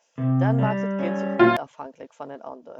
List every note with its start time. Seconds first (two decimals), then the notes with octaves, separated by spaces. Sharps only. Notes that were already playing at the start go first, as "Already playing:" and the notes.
0.18 C3
0.59 G3
0.99 C#4
1.39 A#2 F4